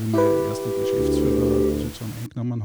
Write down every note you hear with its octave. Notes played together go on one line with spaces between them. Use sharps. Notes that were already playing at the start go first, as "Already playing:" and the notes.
E4 G4 B4
D2